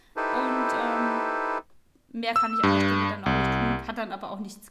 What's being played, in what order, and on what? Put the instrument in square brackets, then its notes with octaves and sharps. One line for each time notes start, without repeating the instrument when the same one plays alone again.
[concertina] D#4 E4 G4 A4 B4 C5
[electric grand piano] E6
G2
C2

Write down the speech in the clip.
und ähm, mehr kann ich an der Stelle dann auch nicht tun, hat dann aber auch nichts